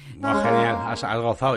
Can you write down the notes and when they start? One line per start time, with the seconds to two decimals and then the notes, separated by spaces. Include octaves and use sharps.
0.23 C#4
0.33 G#3
0.43 A#3